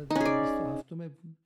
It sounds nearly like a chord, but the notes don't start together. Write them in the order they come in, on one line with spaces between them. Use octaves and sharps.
D#4 C#4 G#4 D5